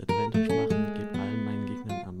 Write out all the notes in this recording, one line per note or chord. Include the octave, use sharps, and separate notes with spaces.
A#4
A3
C#4
G#3
B3
F4